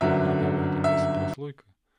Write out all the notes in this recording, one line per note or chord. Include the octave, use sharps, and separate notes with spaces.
G1 F#2 D3 F#3 E5
E5